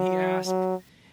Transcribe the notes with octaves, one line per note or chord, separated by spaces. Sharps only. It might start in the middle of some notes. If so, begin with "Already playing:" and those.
Already playing: F#3
F#3